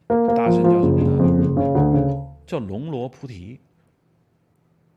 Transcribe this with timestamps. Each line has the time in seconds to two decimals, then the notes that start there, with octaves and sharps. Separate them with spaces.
0.10 A#3
0.28 A#3
0.46 F3
0.64 F3
0.83 F#1
1.01 F#1
1.19 F2
1.38 F#1
1.57 C#3
1.75 D2
1.93 C#3